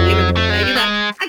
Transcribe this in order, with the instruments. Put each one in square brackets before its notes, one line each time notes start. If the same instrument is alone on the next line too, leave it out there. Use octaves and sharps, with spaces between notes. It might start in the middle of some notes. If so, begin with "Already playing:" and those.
Already playing: [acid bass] F2 [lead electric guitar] F#3
[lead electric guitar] A3
G#3
G3
G#3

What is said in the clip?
un libro que te puede ayudar a